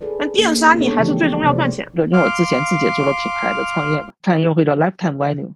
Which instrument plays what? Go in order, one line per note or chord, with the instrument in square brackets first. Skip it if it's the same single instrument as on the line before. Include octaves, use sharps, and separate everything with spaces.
[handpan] G#4 A4 B4 D5
A#3 D4
B3 D4 D#4 G4 A4 C#5
C#3 E3 F3 G#3 G4
C3 B4 C5 D5
[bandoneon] F5 C6 D6 F6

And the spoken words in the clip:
但电商你还是最终要赚钱。对，因为我之前自己也做了品牌的创业嘛，看用户的 lifetime value。